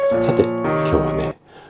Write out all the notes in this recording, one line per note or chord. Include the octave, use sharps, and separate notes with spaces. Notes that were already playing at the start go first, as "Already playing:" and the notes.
Already playing: C#5
A#2 F3
C3 D#3